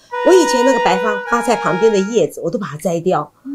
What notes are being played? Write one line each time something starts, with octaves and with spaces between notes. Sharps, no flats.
B4 A#5
A#4 G#5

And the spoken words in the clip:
我以前那个白花花菜旁边的叶子，我都把它摘掉。